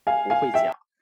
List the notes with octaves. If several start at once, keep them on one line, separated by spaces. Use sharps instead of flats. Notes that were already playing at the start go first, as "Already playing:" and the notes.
F5 G#5
F5 G#5
E5 G5